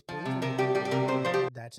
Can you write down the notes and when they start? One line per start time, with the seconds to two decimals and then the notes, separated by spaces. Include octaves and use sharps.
0.09 F3
0.25 C3
0.42 C3 A#4
0.58 G3 G4
0.75 G3 G4
0.85 G4
0.91 C3 A#4
1.08 C3 C5
1.25 F3 C5
1.34 G4